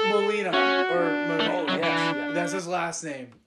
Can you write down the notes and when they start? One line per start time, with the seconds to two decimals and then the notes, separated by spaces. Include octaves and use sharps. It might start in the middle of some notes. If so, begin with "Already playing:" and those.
Already playing: A4
0.53 C#4 F#4
0.96 D4
1.40 A3
1.69 F#3
1.83 E3 D4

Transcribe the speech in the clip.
Molina or Marie. Oh yes, yeah. That's his last name.